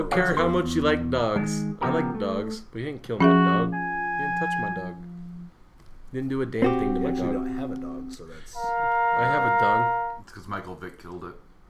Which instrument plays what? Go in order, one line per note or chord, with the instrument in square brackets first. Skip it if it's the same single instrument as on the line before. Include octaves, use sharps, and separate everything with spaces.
[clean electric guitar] D3 F3 F4 F#4 C#5 F5
E2 C6
E2
D#3 G#3
C#3 F3 B3 G4 A#4
A3
[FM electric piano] F3 [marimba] C#4 G#4 E5 [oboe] F#4
[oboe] G#5
[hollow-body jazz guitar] C4 F#4 G4
[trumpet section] A#4 F5 A#5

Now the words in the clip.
I don't care too. how much you like dogs. I like dogs, but you didn't kill my dog. You didn't touch my dog. You didn't do a damn thing to You my actually dog. don't have a dog, so that's. I have a dog. It's because Michael Vick killed it.